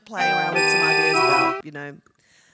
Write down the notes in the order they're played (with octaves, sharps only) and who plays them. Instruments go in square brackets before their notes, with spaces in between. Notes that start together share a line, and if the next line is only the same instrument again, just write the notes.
[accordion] D#3 B3 [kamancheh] G5
[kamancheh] G4 [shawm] A5 [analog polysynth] D#7
[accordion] C3 E4 F#4 [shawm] E5